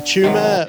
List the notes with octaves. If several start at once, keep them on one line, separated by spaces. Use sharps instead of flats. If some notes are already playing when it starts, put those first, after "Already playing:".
Already playing: B3 D4
C3 D#3 F#3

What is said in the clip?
tumor.